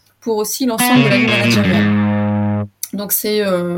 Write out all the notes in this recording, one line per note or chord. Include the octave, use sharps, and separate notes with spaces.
B3
C#3
B2
A#2
A#2
G#2
F#2
G#2